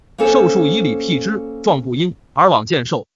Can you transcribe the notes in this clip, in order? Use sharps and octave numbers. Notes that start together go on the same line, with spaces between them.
A#3 B3 C#4 A4 C5